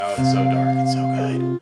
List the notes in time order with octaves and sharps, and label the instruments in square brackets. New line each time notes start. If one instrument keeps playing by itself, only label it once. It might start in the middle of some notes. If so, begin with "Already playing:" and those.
Already playing: [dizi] F5
[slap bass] C3
[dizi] F5
G#4
E4
F4